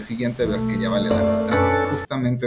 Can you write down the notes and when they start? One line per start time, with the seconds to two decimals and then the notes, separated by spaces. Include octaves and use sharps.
0.40 B1 D#3 A3
1.10 F#2 A#3 C4 A#4 D5
1.52 F#2 C#4 D4 A4 B4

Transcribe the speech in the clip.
siguiente veas que ya vale la mitad. Justamente